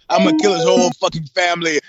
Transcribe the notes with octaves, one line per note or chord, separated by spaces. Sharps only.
E5
D#4
F#5
B4
B3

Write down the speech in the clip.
I'm going to kill his whole fucking family.